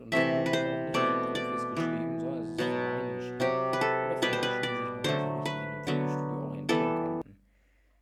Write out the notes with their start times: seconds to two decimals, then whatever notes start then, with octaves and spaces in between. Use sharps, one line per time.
0.12 C3 E3 A3 C4 E5
0.46 B4
0.53 C5
0.94 B2 A3 C4 D5
1.35 D5
1.77 E3 B3
2.58 B2 F#3 B3
3.40 C3 F#3 C4 G4
3.73 B4
3.81 A4
4.22 B2 G3 B3 B4
4.33 C5
4.43 B4
4.63 D5
5.04 D3 F#3 A3 C5
5.45 B4
5.87 D3 F#3 B3
6.69 E3 G3 B3 A4